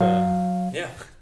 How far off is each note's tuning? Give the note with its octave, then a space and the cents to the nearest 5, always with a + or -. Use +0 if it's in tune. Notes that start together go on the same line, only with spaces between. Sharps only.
F#3 -10 F5 +0